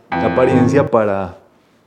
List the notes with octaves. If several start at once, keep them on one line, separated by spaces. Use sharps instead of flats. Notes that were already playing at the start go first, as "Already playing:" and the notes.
F2 E3
G#2 D#3 C4 A4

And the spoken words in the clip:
la apariencia para